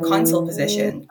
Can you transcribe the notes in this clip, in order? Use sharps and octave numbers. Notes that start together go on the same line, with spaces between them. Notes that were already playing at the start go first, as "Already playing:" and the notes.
Already playing: E3
G#3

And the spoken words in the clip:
Council position,